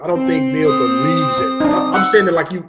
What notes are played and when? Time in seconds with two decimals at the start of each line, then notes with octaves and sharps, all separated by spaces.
0.16 C4
0.67 D#6
1.60 D4 D#4
1.94 F#5 E6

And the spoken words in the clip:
I don't think Neil believes in it. I- I'm saying it like you.